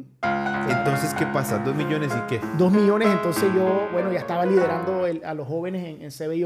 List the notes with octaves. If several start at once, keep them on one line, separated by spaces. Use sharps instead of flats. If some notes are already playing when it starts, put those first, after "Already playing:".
C#2 F5
F#5
C#2
F5
C#3
F5
C#2 F#5
C#2
F3
G#3 F5
A2
G#3
G#3 E5
A2
G#3
A#3 D5
C#5
F3
B4
F#2 F#4
F4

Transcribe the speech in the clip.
Entonces, ¿qué pasa? ¿Dos millones y qué? Dos millones, entonces yo, bueno, ya estaba liderando el- a los jóvenes en, en CBI